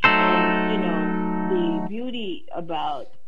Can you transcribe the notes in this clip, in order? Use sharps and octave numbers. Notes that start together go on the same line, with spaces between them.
F#3 A3 D#4 A4 C5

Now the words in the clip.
And, you know, the beauty about